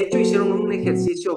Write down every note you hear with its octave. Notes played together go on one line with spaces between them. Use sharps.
F#3 A#3 F#4 A4 C5
A#2 F#3 C4 F#4